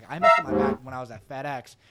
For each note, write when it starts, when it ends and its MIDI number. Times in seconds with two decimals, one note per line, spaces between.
0.23 0.38 76
0.23 0.38 77
0.23 0.38 82
0.23 0.38 88
0.44 0.73 39
0.44 0.73 44